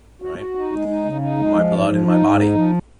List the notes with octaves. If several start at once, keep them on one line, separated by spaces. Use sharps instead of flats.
F#4
F#4
D#4
G#3
D#4
C#3
D#4
G#3
F3
G#2
F3
D#4
G#2
D#4
F3